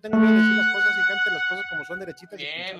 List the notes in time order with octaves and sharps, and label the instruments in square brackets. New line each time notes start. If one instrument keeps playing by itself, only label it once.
[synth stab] A3 [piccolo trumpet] F#5